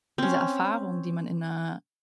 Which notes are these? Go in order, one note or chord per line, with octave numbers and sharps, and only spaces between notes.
C4 C#4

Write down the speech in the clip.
diese Erfahrung, die man in einer